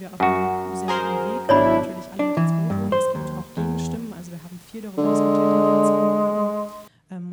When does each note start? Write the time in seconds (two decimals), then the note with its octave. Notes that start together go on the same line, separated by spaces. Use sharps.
0.20 F#2 F#4
0.88 G#4 A#4 C5
1.49 G#1 B2 D4 E4 C#5 D5 B5
2.19 D4
2.37 E3
2.70 G2
2.92 C5
3.15 D#2
3.57 E2
4.98 D3 G#3